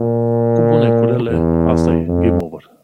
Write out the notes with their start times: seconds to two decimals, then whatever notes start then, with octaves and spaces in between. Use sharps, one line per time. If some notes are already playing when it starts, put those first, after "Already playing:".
Already playing: A#2
1.29 E2
2.08 F2